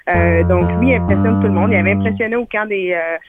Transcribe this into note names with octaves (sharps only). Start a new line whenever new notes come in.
F2
F2
G2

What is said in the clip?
donc, lui, il impressionne tout le monde. Il avait impressionné au camp des